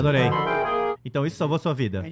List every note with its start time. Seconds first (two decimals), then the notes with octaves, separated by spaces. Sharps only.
0.15 B2 D3 F3
0.31 C2 D3 F#4 A4 B5 C6
0.45 E4 G#4 A#4 G5
0.63 A#3 G#4